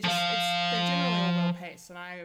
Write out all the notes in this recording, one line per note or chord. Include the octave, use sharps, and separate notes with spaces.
F3 F5